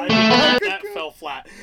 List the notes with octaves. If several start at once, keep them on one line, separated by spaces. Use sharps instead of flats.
A3
B3